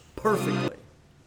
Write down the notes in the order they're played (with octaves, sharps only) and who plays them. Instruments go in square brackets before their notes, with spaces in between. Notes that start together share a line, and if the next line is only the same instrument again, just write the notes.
[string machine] C3 G3 D4 F4 D#6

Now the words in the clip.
perfectly.